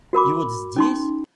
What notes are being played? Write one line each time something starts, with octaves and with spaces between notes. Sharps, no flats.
F#4 A#4 B5 D6
C#4 D#4 C6